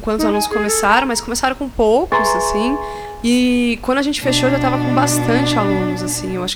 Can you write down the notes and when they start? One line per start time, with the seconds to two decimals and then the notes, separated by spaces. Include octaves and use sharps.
0.18 D#4
0.33 G#5
0.50 G#4
0.68 A4
0.89 A#5
2.12 G#4 B4 E5 G#5 A#5 C6 C#6 A6
4.21 B2 D4